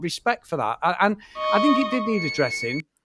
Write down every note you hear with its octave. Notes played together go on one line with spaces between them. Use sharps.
D#5 C#6
C#7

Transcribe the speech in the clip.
Respect for that. And I think it did need addressing